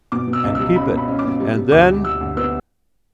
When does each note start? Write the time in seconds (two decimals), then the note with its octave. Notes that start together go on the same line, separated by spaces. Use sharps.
0.12 B2 D6
0.27 B2
0.33 E6
0.43 C#2
0.55 G3 E6
0.76 C#4 B5
0.93 B2 B5
1.08 C#4
1.19 D6
1.24 B2
1.40 G3
1.56 G3
1.72 D2 D6
1.88 G3
2.04 G3 E6
2.21 D2
2.37 B3 E6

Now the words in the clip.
and keep it. And then